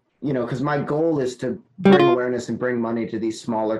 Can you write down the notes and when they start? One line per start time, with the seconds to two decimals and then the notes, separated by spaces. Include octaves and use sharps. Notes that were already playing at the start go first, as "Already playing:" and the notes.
1.85 G3
1.92 F#4
1.99 F4